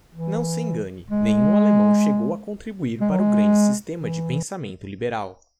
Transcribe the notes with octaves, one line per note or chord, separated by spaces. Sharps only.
E3
G#3
G#3
F#3
G#3
E3